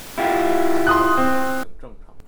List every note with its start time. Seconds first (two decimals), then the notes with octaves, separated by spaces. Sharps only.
0.18 E4 F4 G4
0.87 C6 D#6 F#6
1.18 C4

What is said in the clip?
现在看下来感觉是挺正常的。